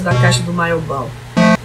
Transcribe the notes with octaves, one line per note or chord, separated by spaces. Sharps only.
B2
F3 A3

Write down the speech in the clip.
da Caixa do Maiobão. A